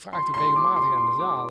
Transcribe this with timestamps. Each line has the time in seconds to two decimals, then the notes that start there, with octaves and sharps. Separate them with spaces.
0.13 C6
0.34 C6
0.56 D6
0.76 C6
0.98 C6
1.20 D6